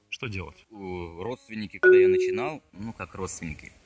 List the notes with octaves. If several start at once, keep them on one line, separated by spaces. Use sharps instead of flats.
F#4